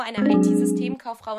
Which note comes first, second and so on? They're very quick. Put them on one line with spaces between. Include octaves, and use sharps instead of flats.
G#3 C4 D4 G#4 F#3